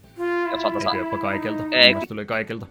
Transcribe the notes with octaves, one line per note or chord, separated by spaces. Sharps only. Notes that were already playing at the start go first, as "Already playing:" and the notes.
F4
E4
D#4
E4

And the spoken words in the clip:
Osalta Eikö sai. jopa kaikilta? Ei, Mun mielestä tuli kaikilta.